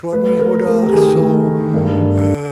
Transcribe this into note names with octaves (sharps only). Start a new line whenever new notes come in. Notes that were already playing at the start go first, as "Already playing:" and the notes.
A3 B4
A3 A#4
A3 A#4
G4
D#3 G#4
A3
D#3
G2 A#4
D3